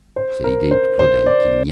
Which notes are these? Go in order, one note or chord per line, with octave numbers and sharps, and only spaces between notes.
C5
A#4
C5
C5
D5